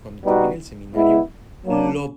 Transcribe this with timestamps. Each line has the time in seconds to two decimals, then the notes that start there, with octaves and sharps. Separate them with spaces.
0.25 B2 G3 B3 D#4 F#4
0.95 G#3 B3 E4
1.66 F#3 A#3 D4